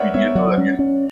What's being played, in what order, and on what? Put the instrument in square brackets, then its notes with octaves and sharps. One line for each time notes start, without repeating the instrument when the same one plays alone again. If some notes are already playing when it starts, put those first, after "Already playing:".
Already playing: [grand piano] A#4 B4 C#5 D5 E5 F#5
[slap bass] B3 [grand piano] C#5 E5
[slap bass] F#3 [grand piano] D5 F#5
[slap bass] C#4
C#4